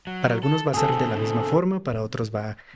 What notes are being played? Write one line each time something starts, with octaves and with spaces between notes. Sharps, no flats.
F#3
A4
B2 D3 C4 G#4 A4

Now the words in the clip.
Para algunos va a ser de la misma forma, para otros va a